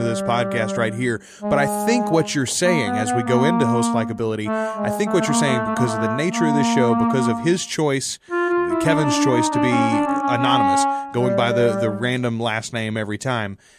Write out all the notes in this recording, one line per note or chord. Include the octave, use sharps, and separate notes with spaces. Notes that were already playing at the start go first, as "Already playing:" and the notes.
Already playing: G3
G#3
A#3
B3
B3
A#3
A3
G#3
A3
A3
A#3
A3
A3
A#3
A3
A#3
F4
F4
E4
D4
D#4
D4
D4
D#4
D4
C#4
D4
C#4
C#4
C#4
G3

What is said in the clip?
of this podcast right here. But I think what you're saying as we go into host likability, I think what you're saying because of the nature of this show, because of his choice, Kevin's choice to be anonymous, going by the the random last name every time.